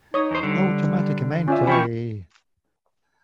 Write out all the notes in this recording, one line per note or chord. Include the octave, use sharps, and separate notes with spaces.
D#4 C#5 D#6
E2 C5
D3 G3
C#4 F4 D5 E5 G#5
E3 F3 F4 G5 B5 C#6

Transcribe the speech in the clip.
automaticamente